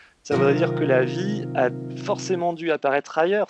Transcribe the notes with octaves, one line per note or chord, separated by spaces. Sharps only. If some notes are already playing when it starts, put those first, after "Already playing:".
C3 D#3 F3 F#3 F4 A#4